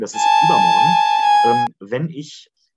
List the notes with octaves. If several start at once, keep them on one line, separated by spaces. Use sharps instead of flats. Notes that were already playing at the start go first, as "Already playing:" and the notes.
G#5 A5
G#5